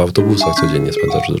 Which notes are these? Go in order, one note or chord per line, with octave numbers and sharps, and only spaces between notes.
G3 D4 D#4 G4
E5 G#5 C#6
C#4 E5 C#6 G6 B6
G#4
G#4 B6
F5 F#5 C#6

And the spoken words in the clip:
autobusach codziennie spędzasz dużo